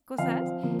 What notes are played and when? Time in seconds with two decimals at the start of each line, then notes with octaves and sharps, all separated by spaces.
0.18 F3 C4 F5
0.63 F3 A#3